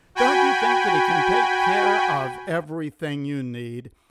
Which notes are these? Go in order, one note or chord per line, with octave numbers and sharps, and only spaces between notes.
F#4 G5 G#5 B5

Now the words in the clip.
Don't you think that He can take care of everything you need